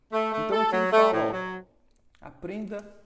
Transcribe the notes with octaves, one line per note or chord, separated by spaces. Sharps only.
A3
A3
A4
F#3
A3
A2
F#3